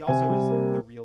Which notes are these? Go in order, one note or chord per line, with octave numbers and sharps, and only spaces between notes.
C3 G#5
G3
A#3